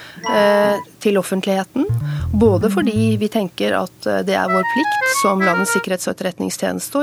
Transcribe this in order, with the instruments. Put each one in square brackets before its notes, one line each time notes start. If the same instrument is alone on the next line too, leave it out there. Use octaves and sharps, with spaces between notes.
[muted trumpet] A3 [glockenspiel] B5 B6
[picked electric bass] A#2
D3
E1
G#2
G3
G#3
A2
[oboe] E5
A#5
G#5
C5
C#6
E4
A#4
A#4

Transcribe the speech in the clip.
eh, til offentligheten. Både fordi vi tenker at eh, det er vår plikt som landets sikkerhets- og etterretningstjeneste